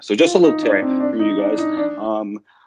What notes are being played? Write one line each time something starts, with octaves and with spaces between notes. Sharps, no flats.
F4
D#4
D4
C4
D4
D#4
D4
D#4
D4